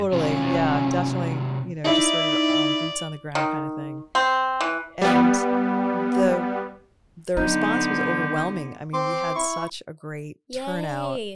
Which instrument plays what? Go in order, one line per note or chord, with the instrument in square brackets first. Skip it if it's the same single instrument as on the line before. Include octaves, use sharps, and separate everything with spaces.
[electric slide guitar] C3 F#3 F4 [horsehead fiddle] C#4
[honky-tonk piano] D#4 E4 [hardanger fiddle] D5
[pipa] D#3
C4
E3
[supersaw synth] G3 B3
[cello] D3 B3 [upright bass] F#3 C4 [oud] D#4 [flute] G6
[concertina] C4 C6 D6
E4 C#6